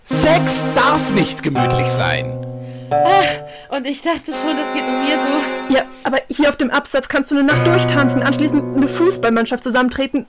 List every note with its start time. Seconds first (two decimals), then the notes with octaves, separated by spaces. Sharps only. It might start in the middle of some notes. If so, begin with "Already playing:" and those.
0.11 D#3 C4
1.55 B2 C4
2.91 D3
4.32 F#3 G#3 C4
7.50 B2 F3 F#3 B3